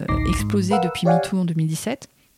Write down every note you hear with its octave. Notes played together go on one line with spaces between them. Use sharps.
A1 D2 D#4 D6 A#6 C7
G#2
A#4 B4 F5 F#5 E6
G4 C#5 D5 F5 F#5 G#5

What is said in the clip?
explosé depuis MeToo en 2017.